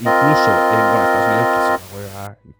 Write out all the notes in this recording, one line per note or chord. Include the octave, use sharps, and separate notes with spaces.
C4 F4 A#4 D#5